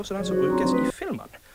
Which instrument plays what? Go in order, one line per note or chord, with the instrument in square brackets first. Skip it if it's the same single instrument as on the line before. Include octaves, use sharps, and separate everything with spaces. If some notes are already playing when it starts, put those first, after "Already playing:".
[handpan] F#3 C#5 D5 [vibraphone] G#4
[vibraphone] D#4 C#5 [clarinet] F#4 [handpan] C5
[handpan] C4 D4 F4 [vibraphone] D#4 A#5 C6
[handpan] F#3 A3 C5
[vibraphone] D#4 [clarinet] B4